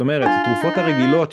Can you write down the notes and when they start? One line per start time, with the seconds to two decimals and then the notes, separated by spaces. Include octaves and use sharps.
0.22 G4
0.26 D4 F4
0.44 F4
0.61 D#4
0.75 F4
0.88 D#4
1.02 F4